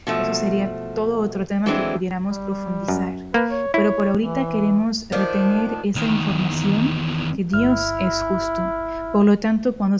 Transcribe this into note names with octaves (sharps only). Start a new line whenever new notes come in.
B2 F3 A3
E3 F#3 G#3 A3 C4 D4
G3
F#2
A#3 B4
C#5
E4 C#5
E3
D#3 F3 D4
E2 D#3
G1 E4 F6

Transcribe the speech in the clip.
Eso sería todo otro tema que pudiéramos profundizar. Pero por ahorita queremos retener esa información que Dios es justo. Por lo tanto, cuando